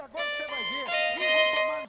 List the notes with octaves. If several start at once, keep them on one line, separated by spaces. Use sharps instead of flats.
D5
C6
D#5 F5
D#5 C6